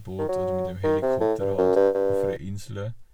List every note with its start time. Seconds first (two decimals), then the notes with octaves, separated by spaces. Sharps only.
0.18 D#3
0.29 F#3
0.84 D#3
1.02 C3
1.21 A2
1.40 G2
1.58 F#2
1.76 G2
1.94 G2